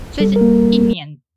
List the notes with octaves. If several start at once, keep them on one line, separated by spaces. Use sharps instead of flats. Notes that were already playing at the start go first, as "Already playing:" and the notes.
G3 A4
A#4
A#3